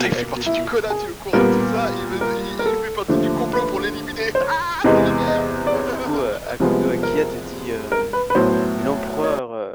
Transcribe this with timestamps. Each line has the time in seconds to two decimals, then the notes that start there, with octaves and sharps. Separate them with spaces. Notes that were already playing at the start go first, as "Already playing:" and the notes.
Already playing: B2 A#3
0.46 E4
0.90 G#4
1.33 A#2 G3 B3 A#4
2.21 A#4
2.59 A#4
2.66 A4
3.08 D#2 D3 F3 A3
3.53 B4
4.35 C5
4.41 C#5
4.84 E2 C3 E3 G#3 B3 D#5
5.28 D#5
5.67 D5
5.73 C#5
6.60 C2 C3 F3 G#3 B3
7.03 A#4
7.92 A#4
8.13 B4
8.30 B4
8.35 A2 F#3 B3 C5
9.23 C#5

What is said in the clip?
Il fait partie dit- du collat, il est au courant de tout ça, il, veut- il- il fait partie du complot pour l'éliminer. Ah, c'est la merde Du coup, Akodo Akia te dit L'empereur